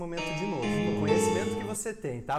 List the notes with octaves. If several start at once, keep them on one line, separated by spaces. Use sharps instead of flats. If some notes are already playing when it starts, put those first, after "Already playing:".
E3 D#4
G#2 F4
F#2 A4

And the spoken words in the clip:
momento de novo, Nossa. com o conhecimento que você tem, tá?